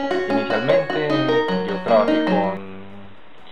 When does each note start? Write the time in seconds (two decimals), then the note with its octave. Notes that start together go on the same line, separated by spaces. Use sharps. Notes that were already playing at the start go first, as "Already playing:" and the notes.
Already playing: C#4
0.11 F#4
0.30 C#4
0.50 F#4
0.69 C#5
0.90 F#4
1.10 D#4
1.28 A#4
1.48 F#3
1.68 F#3
1.88 A#3
2.08 D#4
2.27 F#3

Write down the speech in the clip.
Inicialmente yo trabajé con,